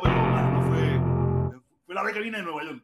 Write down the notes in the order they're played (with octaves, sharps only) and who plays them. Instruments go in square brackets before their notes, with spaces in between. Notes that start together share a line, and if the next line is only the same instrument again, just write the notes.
[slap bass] F1 F2 B2